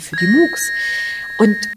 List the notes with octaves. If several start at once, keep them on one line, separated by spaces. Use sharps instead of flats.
G#6 A#6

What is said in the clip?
für die MOOCs. Und,